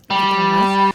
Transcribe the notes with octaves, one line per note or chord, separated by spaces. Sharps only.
G3